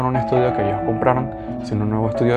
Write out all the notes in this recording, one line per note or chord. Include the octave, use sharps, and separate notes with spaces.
A2 E5 G#5
E5
D5 F#5
E3
D5 F#5
E3
A2
B2
B2
D5
B2 C#5 E5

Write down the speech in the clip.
en un estudio que ellos compraran, sino un nuevo estudio